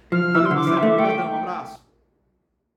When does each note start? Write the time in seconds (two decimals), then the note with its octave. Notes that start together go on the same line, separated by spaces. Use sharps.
0.12 F3 F6
0.34 E3 E6
0.45 C6
0.51 D3
0.56 D6
0.67 E3
0.77 E5
0.83 A3
0.98 A3 G5